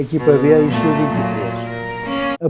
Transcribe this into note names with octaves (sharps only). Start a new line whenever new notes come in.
B2
A#2 A3
A#2 F#3
A#4
A#3 C#4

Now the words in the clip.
equipa B e o Sub-23. A